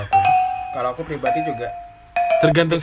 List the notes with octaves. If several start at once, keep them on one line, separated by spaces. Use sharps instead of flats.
G5
F#5
F5
F5
E5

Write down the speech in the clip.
aku. Kalau aku pribadi juga tergantung